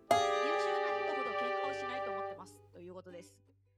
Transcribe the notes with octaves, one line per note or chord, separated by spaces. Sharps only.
G4 G#4 D5 F5